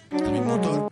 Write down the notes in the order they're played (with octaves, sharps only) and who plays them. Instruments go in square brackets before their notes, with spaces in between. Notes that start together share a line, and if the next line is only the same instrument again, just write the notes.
[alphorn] F#3 [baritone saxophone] D4
[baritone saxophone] D#4
D4
B3
[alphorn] G#3 [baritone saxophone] A#3
[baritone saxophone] F#3
D3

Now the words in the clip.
el mismo autor.